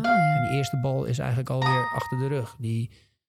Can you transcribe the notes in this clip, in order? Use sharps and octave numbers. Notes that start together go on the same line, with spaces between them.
F5
A#5 D#6